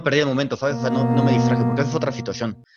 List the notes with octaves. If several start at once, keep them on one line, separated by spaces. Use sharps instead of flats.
B2 A#3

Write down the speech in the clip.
perdí el momento, ¿sabes? O sea, no, no me distraje, porque esa es otra situación.